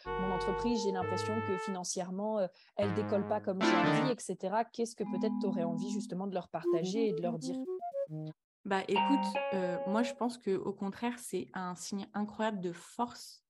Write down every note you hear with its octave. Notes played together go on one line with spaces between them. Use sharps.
G1 F#4 A#4 A5
G#2 A4
G#2
A3 C4 D4 E4 F4
D3 D#3 D4 D#4
G#3 B3
F4
F#3
C#4
A4
A#3
C4
F#4
F5
C#5
D#3
G3 C5 G5 A#5
C#5 G#5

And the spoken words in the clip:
mon entreprise, j'ai l'impression que financièrement, elle décolle pas comme j'ai envie, etc. Qu'est-ce que peut-être tu aurais envie justement de leur partager et de leur dire? Bah écoute, euh, moi je pense que au contraire c'est un signe incroyable de force